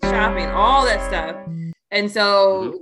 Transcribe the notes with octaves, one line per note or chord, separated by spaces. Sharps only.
F1 G3 C4 D#4 C#5
E3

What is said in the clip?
shopping all that stuff and so mm-hmm.